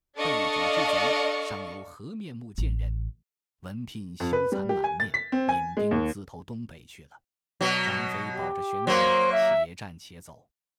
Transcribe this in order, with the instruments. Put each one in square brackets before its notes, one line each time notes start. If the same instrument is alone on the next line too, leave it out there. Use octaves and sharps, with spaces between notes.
[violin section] D4 A4 D5 D#5 F5 C#6
[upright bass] A1
[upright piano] F2
B4
G3
G4
G#5
A6
B6
C4
G#5
G#3
D#2
[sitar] B2 F#3
[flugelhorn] G4
[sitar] F#3 A#3 [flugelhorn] C5
[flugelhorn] E5